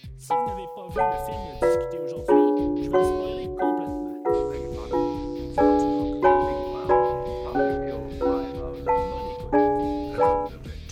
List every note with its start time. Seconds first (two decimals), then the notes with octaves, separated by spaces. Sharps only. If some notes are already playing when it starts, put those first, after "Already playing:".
0.30 B4 F5 G#5 B5
0.96 A4 C#5 F#5 A5
1.62 F4 B4 D5 F5
2.28 D4 F4 G#4 C#5
2.93 F#4 C#5 F#5 C#6
3.59 D4 F4 A4 C#5 F#5
4.25 F4 G#4 B4 F#5
4.91 D4 F4 B4
5.58 D4 G#4 B4 D5 G#5
6.23 F#4 C#5 G#5 B5
6.89 F#4 B4 D5 G#5 B5
7.55 C#4 G#4 C#5
8.21 C#4 F4 B4
8.86 B4 F5 A5 C#6
9.53 D4 G#4 D5 G#5
10.18 B4 D5 G#5 B5